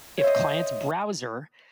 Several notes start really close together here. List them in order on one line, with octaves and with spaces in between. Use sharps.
C#5 C5 E5 D#5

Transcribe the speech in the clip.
if client's browser